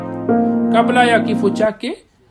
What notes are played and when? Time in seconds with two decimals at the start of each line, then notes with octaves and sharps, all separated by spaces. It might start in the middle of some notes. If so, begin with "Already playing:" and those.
Already playing: A2 F3 C4 D#4
0.29 A2 A#3
0.70 F3 C4 D#4
1.12 A2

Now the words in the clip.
Kabla ya kifo chake